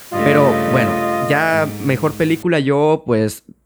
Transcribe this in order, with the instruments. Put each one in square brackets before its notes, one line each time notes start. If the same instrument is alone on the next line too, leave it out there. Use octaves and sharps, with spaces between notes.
[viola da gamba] G2 C#3 A3 [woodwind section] F4 D#5
[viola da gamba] G#2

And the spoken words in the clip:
Pero bueno, ya mejor película yo pues